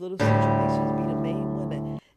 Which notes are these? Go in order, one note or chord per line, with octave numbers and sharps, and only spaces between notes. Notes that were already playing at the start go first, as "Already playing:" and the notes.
D2 A2 G3